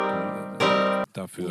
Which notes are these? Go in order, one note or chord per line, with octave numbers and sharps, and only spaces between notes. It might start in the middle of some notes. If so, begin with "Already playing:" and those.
Already playing: G3 C4 D#4 G4 A#4
G3 C4 D#4 G4 A#4